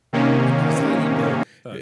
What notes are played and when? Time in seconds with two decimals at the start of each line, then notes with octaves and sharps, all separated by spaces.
0.13 C3 D#3 A#3 C#4